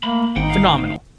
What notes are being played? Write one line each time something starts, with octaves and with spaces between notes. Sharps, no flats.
A3 A#3 B5
G#1 D#4 F#5 G5
D2 F5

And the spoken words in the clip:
phenomenal.